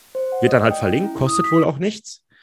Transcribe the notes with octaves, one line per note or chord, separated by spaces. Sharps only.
C5
F#5
D#5
D5
G5
C#4
E4
D#6
B6